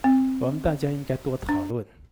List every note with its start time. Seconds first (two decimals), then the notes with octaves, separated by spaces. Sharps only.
0.04 C4
1.49 D4